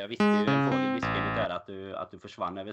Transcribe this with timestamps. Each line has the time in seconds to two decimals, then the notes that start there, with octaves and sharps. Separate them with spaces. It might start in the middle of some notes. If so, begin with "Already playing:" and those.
0.20 G#3
0.47 C#3
0.72 C4
1.02 A1